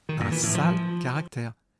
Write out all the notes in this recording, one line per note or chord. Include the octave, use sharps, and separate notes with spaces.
D#3
A#2
E3
A2
F3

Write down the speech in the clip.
un sale caractère.